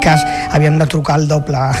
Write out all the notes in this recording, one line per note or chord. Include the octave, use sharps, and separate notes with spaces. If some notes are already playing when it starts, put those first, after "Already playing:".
Already playing: D3 G5
F#5